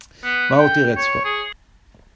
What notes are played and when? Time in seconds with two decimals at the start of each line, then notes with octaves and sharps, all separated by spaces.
0.24 B3
0.59 G5
0.97 C#5
1.25 G#4